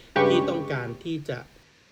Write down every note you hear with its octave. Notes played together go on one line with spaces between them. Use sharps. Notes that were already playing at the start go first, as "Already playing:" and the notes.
G2 C#3 G#3 G4 B4 C#6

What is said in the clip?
ที่ต้องการที่จะ